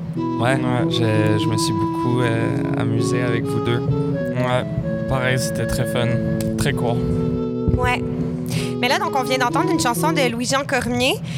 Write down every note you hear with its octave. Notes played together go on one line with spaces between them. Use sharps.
B2 E4
B2 D#4
E3 E4
F#4
E4
D#3
C#3
F#4
G#4
C#3 A4
C#5
B2
D#5
G#2
E5
A2 C#5
B2 A4
B2 G#4
A2
G#4
C#3
D#3 E4
E3 F#4